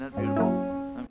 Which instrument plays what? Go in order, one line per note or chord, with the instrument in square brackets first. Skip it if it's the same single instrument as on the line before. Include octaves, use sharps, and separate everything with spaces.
[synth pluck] G#2 [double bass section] C#4
[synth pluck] F#3 A#3 E4